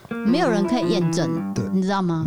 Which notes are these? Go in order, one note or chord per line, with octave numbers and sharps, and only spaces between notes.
A#3
F3
F3
E4
F3
E3
E3
G2
G2